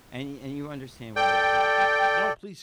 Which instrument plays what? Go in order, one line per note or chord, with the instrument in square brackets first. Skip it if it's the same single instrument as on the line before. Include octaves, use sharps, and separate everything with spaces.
[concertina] A4 D5 [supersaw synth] G5